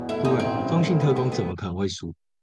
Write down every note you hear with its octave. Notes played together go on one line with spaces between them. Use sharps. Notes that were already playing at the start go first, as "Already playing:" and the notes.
Already playing: E2 B2
A3 E4
E2 D#4
A1 C4
G2
D#3
A3
C2 B3
B2 C4
A3 B3